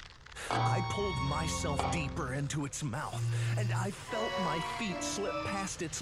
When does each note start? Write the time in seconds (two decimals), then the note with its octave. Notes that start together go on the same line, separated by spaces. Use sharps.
0.51 A#2 G3 E4 G4 A#5 C#6
1.00 C2 F2 C3
1.79 G3
3.12 A#2
4.09 A#3 F#4 C#5 B5 C#6
4.58 B6 C7 D7
4.90 D4 E4 F4 E7
5.26 D#4 D5 D6 E6 D#7